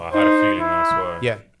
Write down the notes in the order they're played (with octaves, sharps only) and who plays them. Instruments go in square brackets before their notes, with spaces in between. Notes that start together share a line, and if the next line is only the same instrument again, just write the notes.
[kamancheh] D#4 [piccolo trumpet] C5
[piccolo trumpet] E4